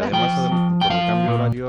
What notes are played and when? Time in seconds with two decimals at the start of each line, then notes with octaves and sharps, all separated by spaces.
0.13 F3 G5
0.52 F3
0.81 G5
0.90 F3 F5
1.28 A#2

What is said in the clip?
además tardes. con el cambio horario